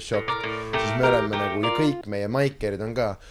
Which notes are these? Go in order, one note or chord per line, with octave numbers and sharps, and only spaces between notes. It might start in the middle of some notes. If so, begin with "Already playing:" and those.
A2
A#4 D5
A2
A3 G4 A#4
E3 G4 A#4
A3 G4 A#4
F4 A#4 D5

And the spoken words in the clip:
shocked, siis me oleme nagu ja kõik meie maikerid on ka